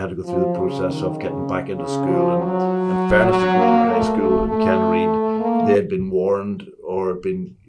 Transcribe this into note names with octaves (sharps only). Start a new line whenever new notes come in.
F3
C#3
D#3
C#3
C#3
F3
F#3
F#3
A#3
A3
A3
A3
A#3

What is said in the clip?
had to go through the process of getting back into school. And in fairness to Grosvenor High School and Ken Reid, they had been warned or been